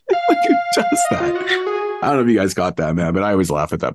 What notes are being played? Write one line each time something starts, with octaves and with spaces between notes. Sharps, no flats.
F5
F5
D#5
F4
F#4
F#4
G#4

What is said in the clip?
like who does that? I don't know if you guys got that, man, but I always laugh at that